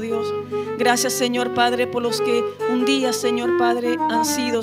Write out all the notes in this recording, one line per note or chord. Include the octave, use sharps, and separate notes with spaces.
G#4
G#4
A4
G#4
G4
F#4
A4
G#4
A4
G#4
A4
G#4
F4
E4
D#4
D#4
D4